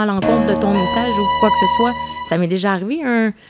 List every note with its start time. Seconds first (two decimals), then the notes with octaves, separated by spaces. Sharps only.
0.22 D#2
0.75 B5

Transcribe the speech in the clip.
à l'encontre de ton message ou quoi que ce soit. Ça m'est déjà arrivé, un,